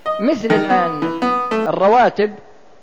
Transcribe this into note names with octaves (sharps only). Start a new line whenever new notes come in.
D#5
D#3
B3
E3
B3
A3